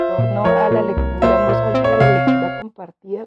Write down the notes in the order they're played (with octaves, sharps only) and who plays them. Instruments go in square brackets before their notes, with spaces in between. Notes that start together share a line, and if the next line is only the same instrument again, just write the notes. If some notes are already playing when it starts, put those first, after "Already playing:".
Already playing: [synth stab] F4 [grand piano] C5 E5
[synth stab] A#2
[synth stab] F3 [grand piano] A#4 C#5
[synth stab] A#2
C2
[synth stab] A#2 [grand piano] C5 E5
[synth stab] A#2
C4
[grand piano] C#5
E5
[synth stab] C3 [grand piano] C#5 F5
[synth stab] C4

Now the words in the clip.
torno a la lectura en voz alta y a la lectura compartida